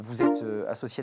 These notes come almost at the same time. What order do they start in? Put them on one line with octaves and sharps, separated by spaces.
F4 D4 A#4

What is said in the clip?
vous êtes associé